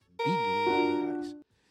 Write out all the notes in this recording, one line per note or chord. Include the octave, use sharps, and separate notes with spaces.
A#4
D4 F4 F#4